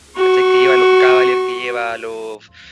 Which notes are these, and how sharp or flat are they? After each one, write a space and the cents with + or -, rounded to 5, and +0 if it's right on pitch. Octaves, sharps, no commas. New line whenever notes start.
F#4 +15 C#6 -25